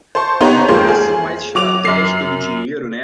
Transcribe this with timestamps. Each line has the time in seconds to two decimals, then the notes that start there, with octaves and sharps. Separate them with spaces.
0.15 C5 A5 C6 C#6
0.40 B3 D#4 G4 C5 C#5 A#5
0.68 F2 G#3 A#3 C5
0.89 G#4
1.55 F#3 D6 F7
1.85 F#2 C7